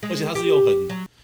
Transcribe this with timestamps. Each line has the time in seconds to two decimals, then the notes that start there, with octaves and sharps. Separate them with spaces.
0.03 G#3
0.35 G4
0.89 F#3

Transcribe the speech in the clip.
而且他是用很，